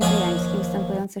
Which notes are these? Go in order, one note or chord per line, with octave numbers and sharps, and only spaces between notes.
D#2 F3 F#4 C#5 D6 D#6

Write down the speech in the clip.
Mariański, ustępujący